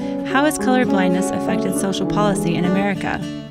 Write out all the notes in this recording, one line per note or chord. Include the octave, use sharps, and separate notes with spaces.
C#4
F#4
G#3
C#4
F#4
A3
D4
E3
G#3
D4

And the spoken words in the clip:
How has colorblindness affected social policy in America?